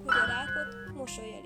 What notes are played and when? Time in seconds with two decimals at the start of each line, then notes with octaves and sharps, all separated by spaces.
0.09 E6
0.12 F#6
0.15 G#6